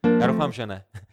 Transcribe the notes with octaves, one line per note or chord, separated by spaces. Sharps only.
F3 A#3 D4
A3 C4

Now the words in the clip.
Já doufám, že ne.